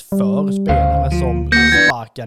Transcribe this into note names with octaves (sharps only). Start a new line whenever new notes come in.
G3
D2 C#3 C5 F5
F3
A#3 F#4 G6 A#6 C#7
E3 B3 D4 G#6